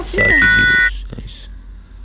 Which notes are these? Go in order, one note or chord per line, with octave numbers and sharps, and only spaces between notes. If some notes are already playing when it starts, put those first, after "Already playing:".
B6
A#6
F#6